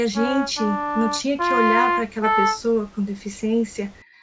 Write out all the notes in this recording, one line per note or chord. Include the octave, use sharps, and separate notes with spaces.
C#4
D4
F4
A4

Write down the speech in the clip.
a gente não tinha que olhar para aquela pessoa com deficiência